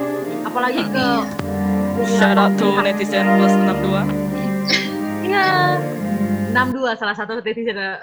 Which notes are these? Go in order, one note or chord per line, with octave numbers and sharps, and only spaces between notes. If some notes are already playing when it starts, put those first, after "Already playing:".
Already playing: C3 D4 G#4
F3 A#3 D#4
D#2 D3 G#3
F2 D3 G3 A#3
G3 A#3 F4 A#4
D3 G#3 D4 G#4 D#5
G3 D4 F4 A#4 D#5
D2 D3 G3
G3 C4 G4 C5
G#2 F3 G#3 D#4 G4
D3 F3 A#3
G2 F3 G#3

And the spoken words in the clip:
Apalagi ke beberapa Shout out to pihak netizen plus 62. Iya. 62 salah satu netizen